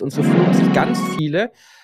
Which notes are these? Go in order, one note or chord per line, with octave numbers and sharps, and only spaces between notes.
D3 E3 F#3 G#3 A#3 C4
F#4
C#6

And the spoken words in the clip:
Und so fühlen sich ganz viele